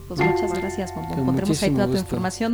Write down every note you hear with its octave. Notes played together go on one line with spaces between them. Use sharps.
F4 F#4 A5 C7